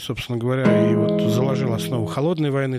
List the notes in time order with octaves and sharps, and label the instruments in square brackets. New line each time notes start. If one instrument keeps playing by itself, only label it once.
[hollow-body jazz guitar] G#2 E3 G#3